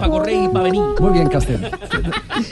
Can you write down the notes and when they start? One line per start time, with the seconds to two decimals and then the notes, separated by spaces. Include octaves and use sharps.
0.05 E4
0.09 D#4
0.31 F#4
0.54 F#4
0.76 G#4
0.99 F#4